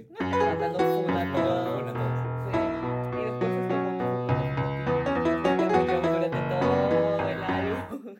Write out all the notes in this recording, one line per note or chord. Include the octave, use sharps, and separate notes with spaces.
F#2
B4
G#4
E3
G#4
E3 F#4
F#2
B2 E4
B2
E1
E1
B1 E4
B2
B2
F#3
F#3 C#4
B2
C#2
C#2
E2 B3
C#4
E2
E4
F#3 C#4
E4
G#4
E2 F#4
F#4
E3 E4
F#1
F#2 B3
E3
G#1
F#2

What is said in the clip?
No es que trata, los funa a Los funa, todos. funa a todos. Sí. Y después es como te funo, te funo a ti. Y después es te amo yo durante todo el álbum.